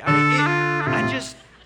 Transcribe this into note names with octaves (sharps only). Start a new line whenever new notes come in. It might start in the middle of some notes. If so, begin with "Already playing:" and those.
D3 A4
D4
F4
D4
C3 F4
A2
C3